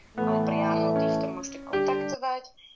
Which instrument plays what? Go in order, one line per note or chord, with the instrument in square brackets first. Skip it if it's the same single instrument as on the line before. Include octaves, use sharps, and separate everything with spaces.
[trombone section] A2 E3 A3 [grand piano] B3
[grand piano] C#4
[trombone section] D3 G3 D4 [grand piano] G4